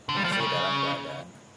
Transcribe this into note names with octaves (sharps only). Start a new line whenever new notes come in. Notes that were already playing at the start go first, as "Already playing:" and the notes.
D3
G3
F3
G3
C#3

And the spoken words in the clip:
masih dalam keadaan